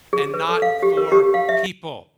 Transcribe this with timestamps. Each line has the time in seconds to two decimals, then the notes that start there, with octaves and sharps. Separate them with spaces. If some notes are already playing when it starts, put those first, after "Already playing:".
0.13 G#4
0.34 B4
0.49 A4
0.62 F5
0.83 G4
0.97 A#4
1.12 G4
1.34 F5
1.49 E5